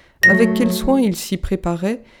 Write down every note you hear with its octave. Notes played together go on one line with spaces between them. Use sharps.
F#3 A3 A#6